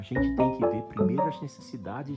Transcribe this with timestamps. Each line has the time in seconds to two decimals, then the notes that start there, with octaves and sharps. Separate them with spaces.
0.15 A#1 C#4 B4 A#6
0.38 C4 G4 D#5 A#5 D#7
0.62 F4 A4 D5 G#5
0.97 F#3 A4 D#6
1.18 C#5 D5 A#5 D#6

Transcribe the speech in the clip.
gente tem que ver primeiro as necessidades